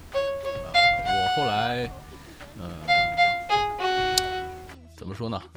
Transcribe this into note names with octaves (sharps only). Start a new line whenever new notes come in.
C#5
C#5
F5
F#5
F5
F5
G#4
F#4